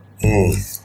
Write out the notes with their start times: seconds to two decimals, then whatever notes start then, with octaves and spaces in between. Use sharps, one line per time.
0.23 G1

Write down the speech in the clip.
อืม